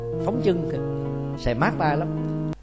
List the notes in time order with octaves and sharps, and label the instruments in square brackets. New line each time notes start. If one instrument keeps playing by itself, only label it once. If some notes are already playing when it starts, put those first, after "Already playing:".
Already playing: [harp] A#2 A#3 C#4
[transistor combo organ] E3
[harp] E4
[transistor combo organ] D#3
[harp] A#3
[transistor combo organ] E3
[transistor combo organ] C#3 [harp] G#4
[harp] B3
E4
[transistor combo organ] D#3 [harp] G#3
[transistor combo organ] C#3
[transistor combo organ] D#3 [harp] G#4
[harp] B3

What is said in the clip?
phóng chân. Xài mát tay lắm.